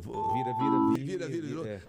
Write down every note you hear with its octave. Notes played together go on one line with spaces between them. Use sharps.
A5
G5
A5
A3 C#4 E4 B5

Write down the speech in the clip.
vou. Vira, vira, vira, Vira, vira, vira, é.